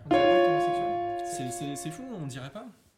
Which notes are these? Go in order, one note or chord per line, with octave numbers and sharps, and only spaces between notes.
F4 C#5